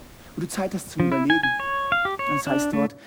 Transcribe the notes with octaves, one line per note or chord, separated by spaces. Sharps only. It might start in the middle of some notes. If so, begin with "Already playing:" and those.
F3
E4
G#5
G#5
C#5
F5
G4
C#5
D4
A3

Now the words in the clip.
wo du Zeit hast zum Überlegen. Und es heißt dort,